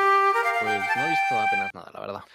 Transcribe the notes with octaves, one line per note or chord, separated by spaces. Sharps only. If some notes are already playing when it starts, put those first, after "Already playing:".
Already playing: G4
A#4
F5
F5
G5
G5
A5
G5